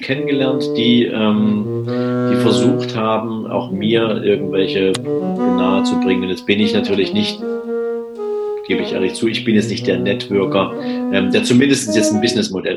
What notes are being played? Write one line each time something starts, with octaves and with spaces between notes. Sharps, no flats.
D3
B2
A#2
B2
B2
F#3
F3
D#3
D3
B2
B2
D3
B2
D3
F#3
B3
A#3
B3
G#3
F3
G#3
A#3
A#3
G#4
A#3
G#3
A#3
B2
A#2
B2
B2
D3
B2
A#3
D4
B3
D#4
D#4
F#4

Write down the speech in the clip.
kennengelernt, die, ähm, die versucht haben, auch mir irgendwelche Produkte nahezubringen. Jetzt bin ich natürlich nicht gebe ich ehrlich zu. Ich bin jetzt nicht der Networker, ähm, der zumindest jetzt ein Businessmodell